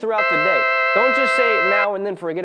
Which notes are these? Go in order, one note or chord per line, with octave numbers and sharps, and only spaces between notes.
C5 E5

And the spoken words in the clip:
throughout the day. Don't just say it now and then forget